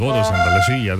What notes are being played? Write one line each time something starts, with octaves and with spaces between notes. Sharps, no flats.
A3
F5